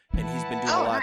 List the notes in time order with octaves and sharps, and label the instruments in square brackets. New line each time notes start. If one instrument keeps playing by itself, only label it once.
[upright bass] E3 [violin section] E4 B4 F#5 A5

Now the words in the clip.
And he's been doing oh, a lot nice.